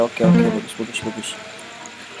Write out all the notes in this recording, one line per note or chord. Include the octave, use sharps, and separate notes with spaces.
F3
A#3
A3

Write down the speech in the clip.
Oke, oke. Bagus, bagus, bagus.